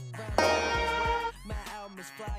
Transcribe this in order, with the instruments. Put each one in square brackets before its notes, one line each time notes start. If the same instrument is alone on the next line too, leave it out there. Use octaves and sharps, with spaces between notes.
[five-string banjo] D#4 [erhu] A#4